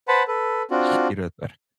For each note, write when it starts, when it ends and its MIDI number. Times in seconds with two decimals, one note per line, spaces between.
0.08 0.23 71
0.08 0.23 72
0.08 0.23 78
0.08 0.23 81
0.08 0.23 83
0.28 0.63 69
0.28 0.63 71
0.71 1.08 60
0.71 1.08 62
0.71 1.08 65
0.71 1.08 66